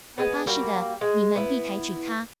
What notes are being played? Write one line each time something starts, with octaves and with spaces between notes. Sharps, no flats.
B3 G#4 D#5
G3 A#3 F#4
G#3
B3 E4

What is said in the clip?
二八，是的，你们必抬举他。